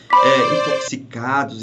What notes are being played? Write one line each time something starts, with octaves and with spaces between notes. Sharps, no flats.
C5 D5 B5 D6 B6